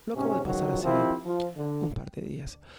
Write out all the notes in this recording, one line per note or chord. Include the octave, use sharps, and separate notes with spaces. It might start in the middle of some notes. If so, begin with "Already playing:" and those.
G#2 C3 C#4
C#2 D#3 F3 F#3
D#3 F3 C4 E4 G4
F3
D3